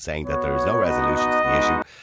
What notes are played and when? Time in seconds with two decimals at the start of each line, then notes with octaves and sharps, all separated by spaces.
0.24 B3 F#4 C#5
0.84 B3 D#4 F#4 D#5
1.15 D#5
1.44 G#3 B3 D#4 F#4